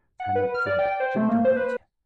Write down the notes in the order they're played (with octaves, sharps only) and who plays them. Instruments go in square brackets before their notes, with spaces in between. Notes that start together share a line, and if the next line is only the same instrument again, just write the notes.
[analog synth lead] F#5
B4
F6
D5
G5
C5
A3
A#3
C5
B4